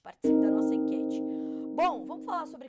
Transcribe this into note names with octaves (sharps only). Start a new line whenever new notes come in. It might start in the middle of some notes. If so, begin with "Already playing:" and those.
C4 D4 D#4 A#4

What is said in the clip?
participe da nossa enquete. Bom, vamos falar sobre